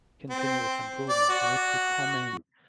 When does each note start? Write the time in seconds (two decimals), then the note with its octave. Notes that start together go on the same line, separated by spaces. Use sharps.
0.30 C4
1.09 D5
1.29 F#4